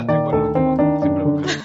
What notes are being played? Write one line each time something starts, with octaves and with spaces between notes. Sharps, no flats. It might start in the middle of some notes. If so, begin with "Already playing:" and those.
Already playing: A#2
D#3 D5
D2 A4
D#3 C4
D#3 D4
F#2 D4
D3